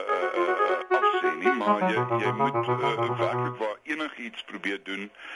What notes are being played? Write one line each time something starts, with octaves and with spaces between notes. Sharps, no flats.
G#4
F#4
F4
F#4
G#4
F#4
F#4
G#4
F#4
F#4
F#4
G#3
F#3
B2
A#2
B2
C#3
A#2
B2
C#3
A#2
B2
A#2
B2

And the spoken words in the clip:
uh uh afsê nie, maar jy jy moet uh, werklik waar enigiets probeer doen